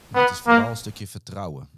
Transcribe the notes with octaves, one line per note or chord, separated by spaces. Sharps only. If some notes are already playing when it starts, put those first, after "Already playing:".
B3
A#3